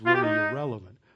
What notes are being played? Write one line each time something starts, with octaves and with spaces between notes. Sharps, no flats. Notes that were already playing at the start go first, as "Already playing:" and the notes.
F4
G4
D#4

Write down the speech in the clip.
really irrelevant.